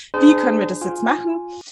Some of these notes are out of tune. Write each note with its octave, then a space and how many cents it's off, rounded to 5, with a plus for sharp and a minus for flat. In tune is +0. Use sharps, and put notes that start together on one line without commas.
D4 +25 G#4 +0 C5 -35
F4 +5 G#5 +0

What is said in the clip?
Wie können wir das jetzt machen?